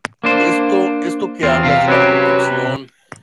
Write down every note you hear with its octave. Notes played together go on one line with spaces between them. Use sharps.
A#3 D4 C5
E2 C4 F4
C3 F5
F#3 C4 C#4 G4 B4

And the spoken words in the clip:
esto, esto que hablas de la protección